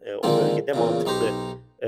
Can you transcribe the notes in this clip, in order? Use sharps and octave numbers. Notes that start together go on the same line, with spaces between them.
D3 D#3 F3 G#3 A#3 C4
E2 A#2 C#3
B1 D#4 G4 C5 A#5